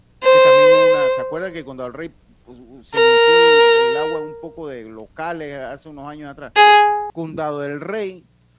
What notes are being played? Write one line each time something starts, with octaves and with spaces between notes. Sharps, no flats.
C5
A#4
G#4